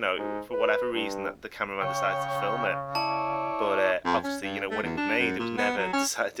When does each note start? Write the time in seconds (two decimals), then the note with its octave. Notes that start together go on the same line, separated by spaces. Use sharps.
0.18 G#2
0.51 B4
0.93 G2
1.81 C#3 C#5 G5
2.95 E4 C#5 D5 A5
4.05 F2
4.24 C#4
4.43 G2
4.71 A3
4.83 E2
4.97 D4
5.19 F#2
5.39 A#2
5.57 B3
5.78 F#3
5.93 C#4